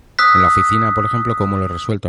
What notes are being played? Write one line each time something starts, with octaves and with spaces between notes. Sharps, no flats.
D#6 E6 F#6 B6